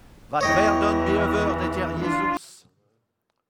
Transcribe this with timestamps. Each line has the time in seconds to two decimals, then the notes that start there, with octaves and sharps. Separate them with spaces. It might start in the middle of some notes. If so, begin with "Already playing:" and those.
0.41 E2 E3 C#5 D#5 G5
1.99 D4 F4